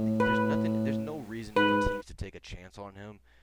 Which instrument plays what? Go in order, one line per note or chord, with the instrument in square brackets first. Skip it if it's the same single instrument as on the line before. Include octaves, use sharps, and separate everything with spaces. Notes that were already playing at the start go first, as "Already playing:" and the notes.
Already playing: [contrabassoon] A2
[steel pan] B4
[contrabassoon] G#2 [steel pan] B4